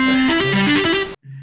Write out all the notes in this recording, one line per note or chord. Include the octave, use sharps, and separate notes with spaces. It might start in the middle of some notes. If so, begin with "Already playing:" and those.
Already playing: C4
E4
G4
G3
D4
G4
E4
G4